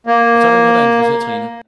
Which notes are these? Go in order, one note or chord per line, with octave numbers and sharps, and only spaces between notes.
A#3